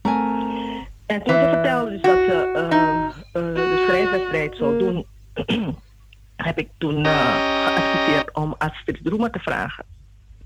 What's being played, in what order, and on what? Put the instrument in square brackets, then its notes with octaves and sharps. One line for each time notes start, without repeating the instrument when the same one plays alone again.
[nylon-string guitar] A3 A#4 G#5 [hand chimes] C4 A#5
[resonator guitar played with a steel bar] E3
F#4
D#4
[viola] F#4
A#3
[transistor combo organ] C#4 G4 D#5 A#5